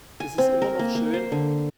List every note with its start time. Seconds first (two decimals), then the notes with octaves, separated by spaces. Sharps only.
0.20 G#5
0.38 C4
0.62 A#4
0.79 A#3
0.95 A#3
1.14 C5
1.32 D3